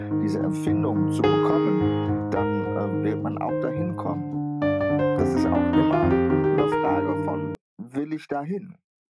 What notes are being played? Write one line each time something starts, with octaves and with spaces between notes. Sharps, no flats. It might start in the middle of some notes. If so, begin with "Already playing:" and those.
Already playing: G#2
D#3
D#3
G#2
D#3
D#3 G#4
D#3
G#2
G#2
G#2 A#4
G#2
D#3
D#3
D#3 C5
G#2
D3
D3
G2 D5
D5
D3
C5
F2 G4
D#4
F2
D4
D#3 D#4
F4
F2
G4
D#3 G4
G4
D#3 G#4
A#4
G2 A#4
D#3